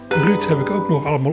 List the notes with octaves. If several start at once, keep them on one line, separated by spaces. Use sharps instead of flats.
G2 G4 G#4 B4 A#5